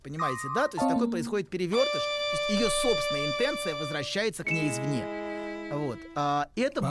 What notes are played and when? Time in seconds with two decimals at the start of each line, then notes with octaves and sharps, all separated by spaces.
0.19 C6 D6 D#6 A#6
0.78 C4 C#5 D#5 F5 A5
0.96 A#3
1.72 D5 D6
4.47 G#3 E4 C#7 E7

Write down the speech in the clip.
Понимаете, да? То есть такой происходит перевертыш. То есть ее собственная интенция возвращается к ней извне. Вот. А, это было...